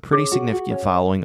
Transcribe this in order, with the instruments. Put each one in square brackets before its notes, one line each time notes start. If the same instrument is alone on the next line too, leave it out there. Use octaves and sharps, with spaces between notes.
[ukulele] C#4 [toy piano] G#4
[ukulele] F#4
F#4
C#4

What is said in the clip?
pretty significant following